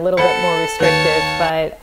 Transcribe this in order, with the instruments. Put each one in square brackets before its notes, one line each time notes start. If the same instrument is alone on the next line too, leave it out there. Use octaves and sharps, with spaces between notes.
[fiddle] A4 [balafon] C5 [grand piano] F#5 B5 C#7
[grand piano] D#2 [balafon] B4 [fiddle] C#5 A5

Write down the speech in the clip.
little bit more restrictive, but